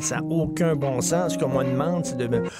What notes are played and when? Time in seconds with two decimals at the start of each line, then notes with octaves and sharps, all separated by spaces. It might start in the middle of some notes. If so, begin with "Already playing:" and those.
Already playing: D#3
0.15 D#3
0.43 D#3
0.70 C#4
0.97 F3
1.10 D#5
1.24 C#4
1.51 F3 C#5
1.78 C4
2.05 C4
2.33 F3 A#4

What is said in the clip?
ça n'a aucun bon sens. Ce qu'on me demande, c'est de me,